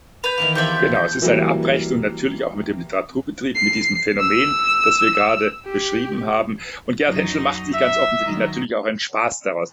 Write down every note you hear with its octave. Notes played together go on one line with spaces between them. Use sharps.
B4 G6 F7
D#3 E3 A#3
E2 F3 G4 E5 B5 G6
G6
E3 F#3 G3 A#3
C7
E6
G4
F#2 F#3 D#4
E5
D#3 F#3 D#5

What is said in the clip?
Genau, es ist eine Abrechnung natürlich auch mit dem Literaturbetrieb, mit diesem Phänomen, das wir gerade beschrieben haben. Und Gerhard Henschel macht sich ganz offensichtlich natürlich auch einen Spaß daraus.